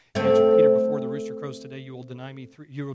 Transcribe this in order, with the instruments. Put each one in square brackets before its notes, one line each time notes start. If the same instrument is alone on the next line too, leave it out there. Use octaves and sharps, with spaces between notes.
[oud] A3 C4